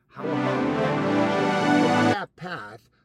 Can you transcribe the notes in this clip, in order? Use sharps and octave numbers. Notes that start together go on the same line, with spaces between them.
C3 G3 B3 D4
E2 D3 A3 C4
A2 E3 G3 D4
B2 G3 D4 F#5
A2 E3 B3 D4